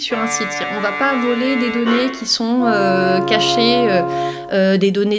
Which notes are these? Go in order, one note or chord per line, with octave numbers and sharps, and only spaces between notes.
D3
F#2 C3 A3 F4 F#4
C#3 F4